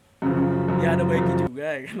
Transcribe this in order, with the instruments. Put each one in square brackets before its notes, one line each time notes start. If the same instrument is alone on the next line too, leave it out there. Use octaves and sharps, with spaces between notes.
[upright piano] F#2 C#3 F3
F#2 C#3 F3
F#2 C#3 F3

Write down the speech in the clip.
ya ada baiknya juga ya kan?